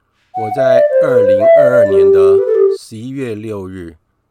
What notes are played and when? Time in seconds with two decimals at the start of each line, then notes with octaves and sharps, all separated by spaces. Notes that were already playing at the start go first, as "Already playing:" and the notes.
0.35 F#5
0.57 E5
0.74 D5
0.90 C5
1.06 B4
1.23 C5
1.40 E5
1.56 D5
1.72 D5
1.89 G4
2.38 B4
2.46 A4
2.54 G4